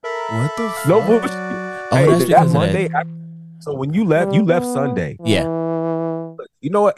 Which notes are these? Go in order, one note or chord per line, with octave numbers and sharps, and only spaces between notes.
A4 A#4 E5 B5
D6
F5
F#3 F#4 D5
F4
E3
G3
B3
E3